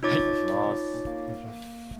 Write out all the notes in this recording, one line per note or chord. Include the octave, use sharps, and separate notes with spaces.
D#4 F4 C#5 D6 A6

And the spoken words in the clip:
はい。お願いします。